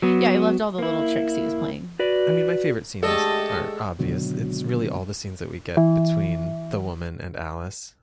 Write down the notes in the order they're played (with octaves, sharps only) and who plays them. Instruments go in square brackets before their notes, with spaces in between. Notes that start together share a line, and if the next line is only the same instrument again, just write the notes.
[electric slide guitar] F#3 B3
A#3 E4
F#4 B4 D5
[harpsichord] G#2 A3 D4 [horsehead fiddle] G4 [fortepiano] A4 [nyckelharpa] D#5 A5
[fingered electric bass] G#1 B2 D3 F#3
[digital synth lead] E3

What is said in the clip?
yeah, I loved all the little tricks he was playing. I mean, my favorite scenes are obvious. It's really all the scenes that we get between the woman and Alice.